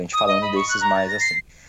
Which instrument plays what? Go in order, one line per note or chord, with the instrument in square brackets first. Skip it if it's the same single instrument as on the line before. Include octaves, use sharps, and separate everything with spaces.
[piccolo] D#6
D#5
B5
C#6
F#6
A#5
A6
A#6
C7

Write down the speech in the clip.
A gente falando desses mais assim.